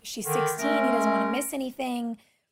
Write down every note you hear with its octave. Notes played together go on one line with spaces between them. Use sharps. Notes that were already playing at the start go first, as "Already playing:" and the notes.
D3 D#3
G#3 A3 C#4 A#4